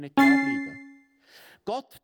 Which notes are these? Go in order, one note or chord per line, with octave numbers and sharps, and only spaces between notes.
C#4 A6 C7